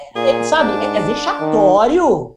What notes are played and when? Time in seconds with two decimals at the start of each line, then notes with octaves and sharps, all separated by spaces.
0.16 A#2 G#4
0.59 G#2 D4
1.41 D#3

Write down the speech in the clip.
É, sabe, é, é, vexatório.